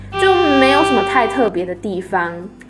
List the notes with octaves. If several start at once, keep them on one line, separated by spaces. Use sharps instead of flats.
G4